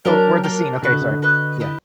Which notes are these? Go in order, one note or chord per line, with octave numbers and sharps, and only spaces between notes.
F#3 A#3 D4 G4 A#4
A#3 D4 G4 A#4
C#3 F#4 B4 D#5
D3
C#3
D3
F#4 B4 D#5
E4 G4 B4 D#5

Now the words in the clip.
Oh, we're at the scene. Okay, sorry. Yeah.